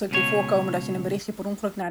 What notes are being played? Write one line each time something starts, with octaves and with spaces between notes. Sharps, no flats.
C#2 B2 C#5